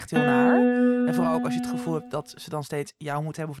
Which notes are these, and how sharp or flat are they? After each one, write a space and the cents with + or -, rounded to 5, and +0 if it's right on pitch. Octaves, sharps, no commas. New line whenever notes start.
B3 -5